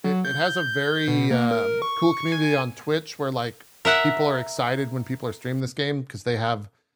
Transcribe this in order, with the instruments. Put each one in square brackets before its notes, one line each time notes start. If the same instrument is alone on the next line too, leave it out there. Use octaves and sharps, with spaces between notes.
[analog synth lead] F#3
G6
B2
A#3
A#4
C#6
G#5
[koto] A#4 E5 F#5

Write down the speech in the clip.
it, it has a very um, cool community on Twitch where like people are excited when people are streaming this game because they have